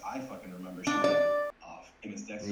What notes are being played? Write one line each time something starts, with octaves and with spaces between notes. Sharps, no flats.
D4
D5